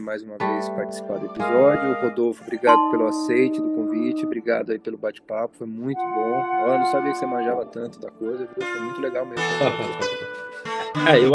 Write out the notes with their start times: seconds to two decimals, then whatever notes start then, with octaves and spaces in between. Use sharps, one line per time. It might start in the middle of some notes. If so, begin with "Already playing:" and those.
0.40 G3 A3 B4
1.40 G#3 A#4 D#5 F5
2.67 D#4 A5 C6
5.93 F4 F#5
8.61 F4
9.37 E3 B3 A4
10.01 B4
10.65 A3
10.95 D3 B3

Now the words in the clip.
mais uma vez participar do episódio. Rodolfo, obrigado pelo aceite do convite, obrigado aí pelo bate-papo, foi muito bom. Ó, eu não sabia que você manjava tanto da coisa, viu? Foi muito legal mesmo. é, eu